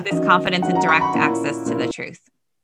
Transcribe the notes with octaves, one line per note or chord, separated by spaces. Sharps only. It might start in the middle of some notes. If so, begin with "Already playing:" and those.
D#3 F#3 C#4 D#5
D#3 F#3 C#4 F#5
A#5
C#6
B5
A#2 A#3 C#4 E4
A#2 A#3 C#4 E4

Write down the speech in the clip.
this confidence and direct access to the truth